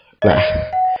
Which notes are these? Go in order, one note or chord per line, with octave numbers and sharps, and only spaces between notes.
D#5
F#5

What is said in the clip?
Nah,